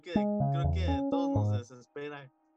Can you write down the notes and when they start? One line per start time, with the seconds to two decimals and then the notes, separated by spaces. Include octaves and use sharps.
0.15 G#3
0.40 C#3
0.64 E2
0.88 C#4
1.12 C#4
1.35 G#2